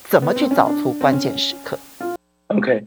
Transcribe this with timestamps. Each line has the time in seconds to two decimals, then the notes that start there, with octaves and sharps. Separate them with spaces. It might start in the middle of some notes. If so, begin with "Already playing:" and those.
0.22 B3
0.36 C4
0.51 C#4
0.67 D4
1.01 C4
1.12 C#4
2.00 F4